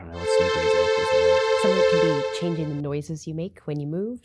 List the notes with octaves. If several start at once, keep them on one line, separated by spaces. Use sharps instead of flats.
A4 C5